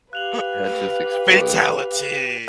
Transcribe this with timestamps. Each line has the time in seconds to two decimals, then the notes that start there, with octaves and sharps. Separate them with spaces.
0.13 G4 B4 F5 F#6 F7 F#7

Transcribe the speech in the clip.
Head just exploded. Fatality.